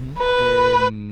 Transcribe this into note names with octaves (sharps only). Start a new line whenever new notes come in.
B4